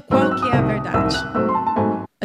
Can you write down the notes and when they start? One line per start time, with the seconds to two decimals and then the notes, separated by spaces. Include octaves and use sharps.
0.11 G#2 F#3 C4 E6
0.22 F#6
0.31 E6
0.42 D#6
0.52 C2 C3 D#3
0.94 C2 C3 D#3 E6
1.14 F#6
1.34 G#2 F#3 A3 C4 E6
1.49 C6
1.55 A5
1.67 A5
1.76 G#2 F#3 A3 C4 G#5